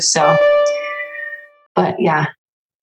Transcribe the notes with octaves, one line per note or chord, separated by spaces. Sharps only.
D5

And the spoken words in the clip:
So, but yeah,